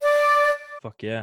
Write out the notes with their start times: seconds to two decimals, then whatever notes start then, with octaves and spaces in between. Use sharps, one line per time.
0.02 D5